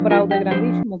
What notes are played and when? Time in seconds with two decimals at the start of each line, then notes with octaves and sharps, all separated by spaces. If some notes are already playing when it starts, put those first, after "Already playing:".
Already playing: G2 F3 D4
0.11 F4 A#4
0.31 G4
0.51 F2 F3 D4 G4 C5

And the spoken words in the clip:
fraude grandísimo